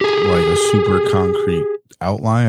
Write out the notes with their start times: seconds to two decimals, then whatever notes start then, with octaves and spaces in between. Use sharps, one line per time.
0.01 G4 G#4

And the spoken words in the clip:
like a super concrete outline.